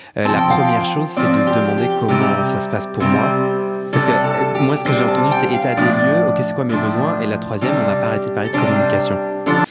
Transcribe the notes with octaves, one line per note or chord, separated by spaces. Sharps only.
F3 C4 A5
G5
F5
G5
F3 C4 D5
G4
G4
C3 G3 C4 G4
C3 G3 C4
C3 G3 D4 A4
A4
G4
C3 G3 D4 C5
A5
G5
F5
A2 F3 D4 D5
A2 F3 D4
C3 G3 D4
A4
C3 G3 D4 C5
D3 F3 D4 A4